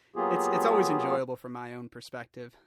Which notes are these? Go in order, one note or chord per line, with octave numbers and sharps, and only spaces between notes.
F#3 A#3 B3 F4 G4 G#4